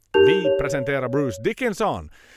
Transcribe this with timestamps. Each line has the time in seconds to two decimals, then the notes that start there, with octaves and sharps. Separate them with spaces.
0.14 D#4 G4 A#4 A5 G6 F7
0.45 C#5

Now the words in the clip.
Vi presenterar Bruce Dickinson.